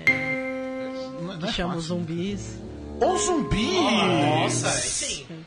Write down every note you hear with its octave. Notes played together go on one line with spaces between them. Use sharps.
C4 C7
B1 A2
D2
G#4 F5 C6
G#2 A3
B2 D3 E3